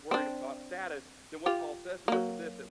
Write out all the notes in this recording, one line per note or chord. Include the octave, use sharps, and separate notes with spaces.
C4 D4
F4 G4
F#3 A#3